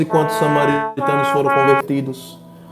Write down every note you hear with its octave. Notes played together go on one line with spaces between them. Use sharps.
A3
C#4
C#4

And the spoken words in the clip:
e quantos samaritanos foram convertidos